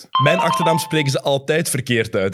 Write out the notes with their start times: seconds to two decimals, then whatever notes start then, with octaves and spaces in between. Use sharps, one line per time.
0.15 C6
0.27 E5
0.39 A#5
0.50 C6
0.62 A5